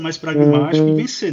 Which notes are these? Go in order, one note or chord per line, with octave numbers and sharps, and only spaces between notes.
D3
D#3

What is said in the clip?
mais pragmático e vencer,